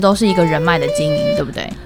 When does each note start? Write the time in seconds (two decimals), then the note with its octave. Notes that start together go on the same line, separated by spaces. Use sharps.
0.25 A4
0.56 B4
0.87 D5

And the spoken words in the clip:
都是一个人脉的经营，对不对？